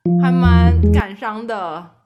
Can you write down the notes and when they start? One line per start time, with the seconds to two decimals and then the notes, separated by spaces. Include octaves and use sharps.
0.05 F3
0.44 E2
0.83 G#3